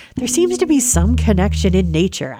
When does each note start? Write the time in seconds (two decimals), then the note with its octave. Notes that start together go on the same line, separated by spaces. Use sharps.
0.17 B3
0.93 D#2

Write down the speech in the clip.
There seems to be some connection in nature.